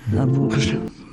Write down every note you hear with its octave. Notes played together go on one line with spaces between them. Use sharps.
A2 E3 A3
F4
A2 E3 A3 G#4
A4
F3 A3